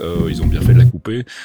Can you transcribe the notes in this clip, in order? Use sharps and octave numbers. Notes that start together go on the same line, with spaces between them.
C#3 F3
A#3
D1 A1
F#2 B2